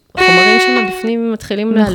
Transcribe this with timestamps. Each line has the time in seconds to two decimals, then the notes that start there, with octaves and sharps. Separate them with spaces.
0.18 F#4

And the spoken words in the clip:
חומרים שם בפנים מתחילים נכון.